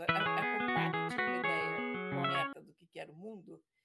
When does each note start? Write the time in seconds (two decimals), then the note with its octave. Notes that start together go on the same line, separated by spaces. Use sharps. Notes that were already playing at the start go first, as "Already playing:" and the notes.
0.09 E3 B4 E5
0.20 B4
0.26 E3 G#4 C#5
0.42 B3 G#4
0.60 B3
0.68 F#4
0.76 E3
0.93 E3 G#4
1.10 B3
1.18 F#4 B4
1.27 B3
1.44 E3 G#4 C#5
1.61 E3
1.78 B3
1.94 F#3
2.12 C#3
2.24 C#4 E5
2.35 C#5